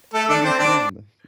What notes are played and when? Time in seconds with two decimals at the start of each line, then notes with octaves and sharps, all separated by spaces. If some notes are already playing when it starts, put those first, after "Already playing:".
0.14 A3 A4
0.29 D4 D5
0.44 C4 C5
0.59 D4 D5